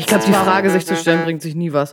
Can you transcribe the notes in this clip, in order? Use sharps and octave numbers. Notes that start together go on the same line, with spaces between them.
A2
E3
E3
E3